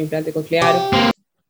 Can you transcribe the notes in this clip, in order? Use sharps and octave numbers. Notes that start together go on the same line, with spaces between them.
G4
A#3 C4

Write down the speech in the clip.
implante coclear.